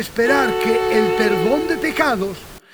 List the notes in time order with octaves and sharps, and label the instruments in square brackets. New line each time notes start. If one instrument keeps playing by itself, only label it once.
[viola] F#4 A4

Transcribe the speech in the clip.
esperar que el perdón de pecados